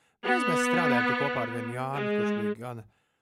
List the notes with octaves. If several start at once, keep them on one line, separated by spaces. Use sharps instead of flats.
B3
G#3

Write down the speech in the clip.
Reiz mēs strādājām kopā ar vienu Jāni, kurš bija gan,